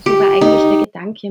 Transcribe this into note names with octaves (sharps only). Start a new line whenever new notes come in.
G4
D#4